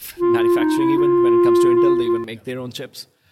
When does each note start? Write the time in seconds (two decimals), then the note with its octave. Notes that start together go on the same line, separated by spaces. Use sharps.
0.20 F4
0.38 F4
0.58 D#4
0.78 E4
0.97 F4
1.76 F4
1.95 F4
2.08 F4